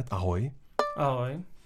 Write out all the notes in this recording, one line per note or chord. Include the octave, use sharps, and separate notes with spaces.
D5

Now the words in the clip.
Ahoj. Ahoj.